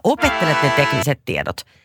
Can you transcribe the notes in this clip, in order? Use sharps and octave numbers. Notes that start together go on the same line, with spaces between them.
A3 E4 G4 F5
B4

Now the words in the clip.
opettelet ne tekniset tiedot.